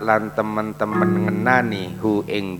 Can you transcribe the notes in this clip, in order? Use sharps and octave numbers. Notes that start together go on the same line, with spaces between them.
A2 F#3 F4 D#6 G#6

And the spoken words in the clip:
lan temen-temen ngenani hu ing